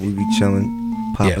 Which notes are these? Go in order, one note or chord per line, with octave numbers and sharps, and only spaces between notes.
A3
A#3
A#3
A3